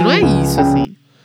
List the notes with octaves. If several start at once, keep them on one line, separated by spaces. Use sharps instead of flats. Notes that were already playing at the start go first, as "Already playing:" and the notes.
Already playing: F3 G#5
C#2
C#3 G5